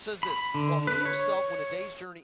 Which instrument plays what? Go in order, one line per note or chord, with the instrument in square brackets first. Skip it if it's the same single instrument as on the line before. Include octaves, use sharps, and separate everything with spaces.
[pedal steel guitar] B5
D3
B4
C#5